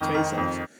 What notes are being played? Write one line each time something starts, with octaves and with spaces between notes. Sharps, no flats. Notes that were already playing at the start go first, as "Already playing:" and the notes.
Already playing: F2 D#3
D#3
F2